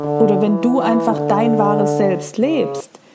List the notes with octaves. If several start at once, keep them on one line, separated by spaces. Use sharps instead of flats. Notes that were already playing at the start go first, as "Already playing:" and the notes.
Already playing: D3
E3
E3
D3
C#3